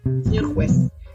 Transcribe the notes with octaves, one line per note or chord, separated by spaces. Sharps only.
C3
G#1 F2 A#2
D4
F#1 C2 A2
C3 F3 F#3 B3